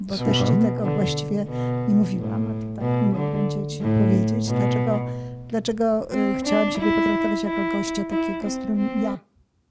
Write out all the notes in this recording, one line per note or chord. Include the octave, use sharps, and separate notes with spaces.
B2
D3
B2
A2
B2
D3
A2
B2
C4
D4
E4
E4
E4
C4
C4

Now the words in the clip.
bo Słucham. też ci tego właściwie nie mówiłam, a to tak miło będzie ci powiedzieć, dlaczego, dlaczego y, chciałam ciebie potraktować jako gościa takiego, z którym ja